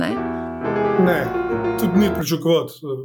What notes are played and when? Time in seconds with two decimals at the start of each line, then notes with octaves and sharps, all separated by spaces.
0.10 G4
0.16 E2 E4 F#4
0.61 C3 E3 G#3 A4
0.76 G#4
0.85 G4
0.95 F#4
1.06 A#1 F4
1.24 F#4
1.34 F4
1.49 A2 F#3 A#3
1.64 F4
1.94 E1 F4
2.03 E4